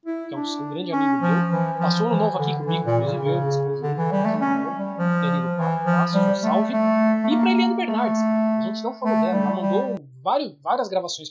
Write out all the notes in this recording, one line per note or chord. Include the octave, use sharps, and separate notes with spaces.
E4
D4
C#4
F3
E3
F3
E3
D3
E3
A#2
C#3
C#3
D3
E3
G3
A3
C#4
G3
F3
E3
F3
G3
A3
A3
A3
A#3
A3
A3
G3
G3